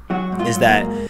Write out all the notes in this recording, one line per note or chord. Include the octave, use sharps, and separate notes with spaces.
F#3 F#4
G#2
F4
F#3
A#3
G#2